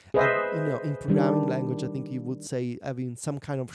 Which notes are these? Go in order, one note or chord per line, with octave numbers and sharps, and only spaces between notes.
G#4 B4 C5 D#5 E5
D#3 G3 D4